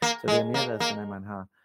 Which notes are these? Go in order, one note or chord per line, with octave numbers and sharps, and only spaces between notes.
A#3
G#3
A#3
A#3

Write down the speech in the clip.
Så det har mere været sådan, at man har,